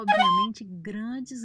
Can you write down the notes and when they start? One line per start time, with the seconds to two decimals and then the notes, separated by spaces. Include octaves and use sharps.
0.07 G#5
0.12 D#5
0.18 F#5
0.23 C6